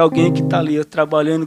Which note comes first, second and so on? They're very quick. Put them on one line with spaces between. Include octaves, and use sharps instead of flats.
C4 C3 D#3